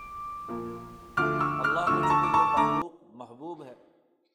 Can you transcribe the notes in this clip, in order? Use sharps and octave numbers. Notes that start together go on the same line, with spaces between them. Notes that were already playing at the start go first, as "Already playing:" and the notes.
Already playing: D6
A#2 F3 A#3
D2 D3 F3 A3 D6 F6
C#6 E6
D6 F6
D2 D3 F3 A3 C#6 E6
A#5
A5 C#6
D6
A5 C#6
D3 A3 A#5 D6